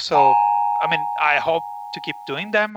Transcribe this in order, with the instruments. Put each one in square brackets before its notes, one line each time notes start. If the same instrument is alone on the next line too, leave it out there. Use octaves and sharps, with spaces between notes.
[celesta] F#5 G#5 A#5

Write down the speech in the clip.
So, I mean, I hope to keep doing them.